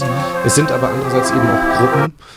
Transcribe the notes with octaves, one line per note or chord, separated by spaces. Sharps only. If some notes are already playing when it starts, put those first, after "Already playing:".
Already playing: F3 C#5
C4
C4 C5
F3
F3 G#4
G4
C4
E4
F3 E4
C4 G4
A#2 A#4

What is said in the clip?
Mhm, es sind aber andererseits eben auch Gruppen,